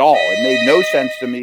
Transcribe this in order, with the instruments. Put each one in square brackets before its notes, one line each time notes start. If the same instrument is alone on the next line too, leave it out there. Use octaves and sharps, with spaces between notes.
[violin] D#5 B6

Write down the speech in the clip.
all. It made no sense to me